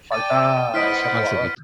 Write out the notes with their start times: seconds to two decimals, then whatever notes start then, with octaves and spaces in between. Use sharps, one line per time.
0.12 D5 G5 A5 A6 D#7
0.74 E4 B4 C5 D#5 F#5 F6 B6 D7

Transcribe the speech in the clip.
falta ese jugador.